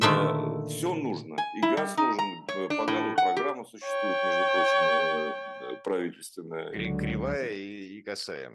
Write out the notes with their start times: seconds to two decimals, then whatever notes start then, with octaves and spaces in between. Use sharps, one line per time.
0.01 A#2 D3 D#3 A3 E5
1.38 G#5
1.63 E4
1.77 G3
1.97 D#4
2.19 A#5
2.49 C#5
2.70 D4
2.88 A2
3.18 F#5
3.37 G4
3.84 C#5 G5
6.70 C#2 D3 F#3